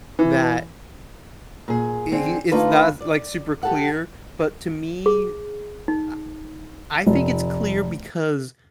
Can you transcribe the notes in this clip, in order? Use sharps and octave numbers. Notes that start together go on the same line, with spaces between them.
E3
A#2 G#4
D3 C4 G#4
A3 D4 D#4 F4 B4 F5
D5
G4 A4 F#5
G#4
D#4
F1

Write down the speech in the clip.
that he it's not like super clear, but to me I- think it's clear because